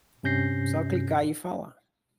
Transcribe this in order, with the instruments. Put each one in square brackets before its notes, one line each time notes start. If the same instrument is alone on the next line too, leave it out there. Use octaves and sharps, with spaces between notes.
[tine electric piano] G2 C3 C#4 G6 A#6 C7